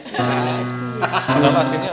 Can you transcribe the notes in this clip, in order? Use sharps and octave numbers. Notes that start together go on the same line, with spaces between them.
B2
C3
D3
C3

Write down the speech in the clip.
Nah, iku. Padahal aslinya